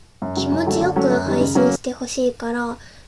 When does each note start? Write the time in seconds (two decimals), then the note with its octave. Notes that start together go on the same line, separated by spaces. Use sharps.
0.22 F#2
0.37 C#3 F#3
0.52 F#2
0.66 D3 F#3 A3
0.81 D3
0.96 F#3 A3 C#4
1.11 F#2
1.26 D#3 G3
1.41 C#3
1.55 F#3 A#3 C#4